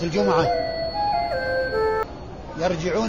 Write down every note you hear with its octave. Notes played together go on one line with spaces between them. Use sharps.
B4
F5
E5
G#5
F5
C5
A4